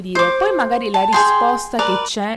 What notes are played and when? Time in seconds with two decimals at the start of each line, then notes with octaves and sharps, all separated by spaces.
0.15 C5 D6
0.94 A5
1.13 G#4 G5 C6
1.79 A#4 B4 D5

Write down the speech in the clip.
dire, poi magari la risposta che c'è